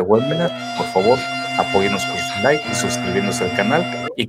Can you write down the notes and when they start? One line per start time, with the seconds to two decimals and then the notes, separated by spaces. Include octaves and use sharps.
0.15 B2 E5
0.57 F5
0.97 C3 F5
2.64 B2 F5
3.47 B2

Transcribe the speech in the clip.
webinar, por favor, apóyenos con su like y suscribiéndose al canal y